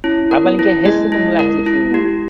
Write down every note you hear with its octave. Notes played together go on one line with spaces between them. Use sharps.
C#4 E4
A#4
B3
E4
G#3 D#5
E4
A#4
E4
G4